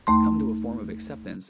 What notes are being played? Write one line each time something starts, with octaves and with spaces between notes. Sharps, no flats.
D#2 A3 C6